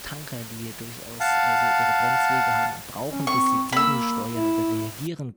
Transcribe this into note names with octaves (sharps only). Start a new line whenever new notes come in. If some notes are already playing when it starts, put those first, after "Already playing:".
F5 F#5 A5
C#4
C4 C#6
A#3 B5 E6
E4